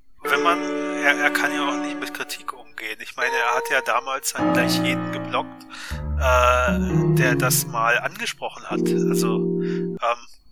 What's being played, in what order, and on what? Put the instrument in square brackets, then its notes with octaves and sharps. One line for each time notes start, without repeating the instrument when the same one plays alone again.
[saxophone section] F#3 D4 [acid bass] A4
[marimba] A#4 A#5
[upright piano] A#1 G#5 [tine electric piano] C4 D5 [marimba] D#4
[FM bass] D2
[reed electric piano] F#3
[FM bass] D#3 [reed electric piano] E3 F4
[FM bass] C#3
[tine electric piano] F3 A#3 D#4 F4 G4 A#4